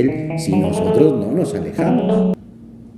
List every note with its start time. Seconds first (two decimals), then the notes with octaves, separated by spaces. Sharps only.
0.08 D#3
0.30 E3
0.53 F#3
0.64 G#3
0.76 A3
0.87 A3
0.97 G#3
1.78 E3
1.87 F#3
1.98 G#3
2.09 A3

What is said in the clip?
Él si nosotros no nos alejamos.